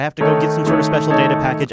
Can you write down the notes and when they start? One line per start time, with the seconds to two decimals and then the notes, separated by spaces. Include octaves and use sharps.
0.20 D#3 A3 D#4 A4 C#5
0.65 D#3 A3 D#4 A4 C#5
1.09 D#3 A3 D#4 A4 C#5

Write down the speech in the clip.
have to go get some sort of special data package.